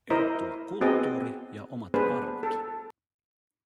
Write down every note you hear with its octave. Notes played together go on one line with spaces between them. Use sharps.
E4 A#4 C5 D#5
B3 C4 F#4 G#4 D#5
B3 D4 G#4 B4 C5
A4